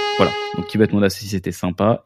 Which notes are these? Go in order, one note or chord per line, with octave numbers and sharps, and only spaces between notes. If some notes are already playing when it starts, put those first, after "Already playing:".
Already playing: G#4